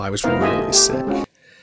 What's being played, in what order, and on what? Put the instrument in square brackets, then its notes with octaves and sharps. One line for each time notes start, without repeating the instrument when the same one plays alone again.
[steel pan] B3 D#4 E4 A#4 C5 F5
A3 F4 G4 D#5 E5 G#5
A3
G4
C4 A4
G#3 C#4 F4 F#4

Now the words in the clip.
I was really sick.